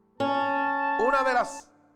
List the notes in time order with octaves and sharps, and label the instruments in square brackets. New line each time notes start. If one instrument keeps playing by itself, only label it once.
[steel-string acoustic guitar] C#4 [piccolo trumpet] A5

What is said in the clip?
una de las